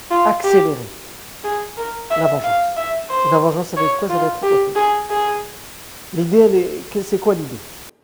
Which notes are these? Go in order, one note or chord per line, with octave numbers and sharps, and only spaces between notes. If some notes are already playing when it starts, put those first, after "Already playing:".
F4
G4
G#4
A#4
E5
F5
E5
C5
C#5
F4
G4
G#4
G#4